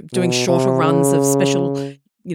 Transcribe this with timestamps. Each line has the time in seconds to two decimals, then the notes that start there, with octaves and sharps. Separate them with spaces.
0.13 B2
0.48 C3
0.82 C#3